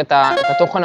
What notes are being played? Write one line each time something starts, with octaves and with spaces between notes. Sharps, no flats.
A5
F4
C#5
F5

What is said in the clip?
את, ה, את התוכן